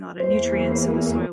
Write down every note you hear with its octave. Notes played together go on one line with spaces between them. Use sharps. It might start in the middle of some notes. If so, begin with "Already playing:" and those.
E2 E3 A#3 C5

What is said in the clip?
a lot of nutrients, so the soil